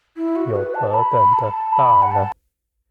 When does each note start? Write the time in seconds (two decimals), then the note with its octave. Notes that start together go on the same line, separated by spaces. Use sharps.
0.17 E4
0.36 F#4
0.55 B4
0.75 A5
0.94 B5
1.33 A5
1.73 B5
2.02 F#5
2.11 A5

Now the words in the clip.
有何等的大呢？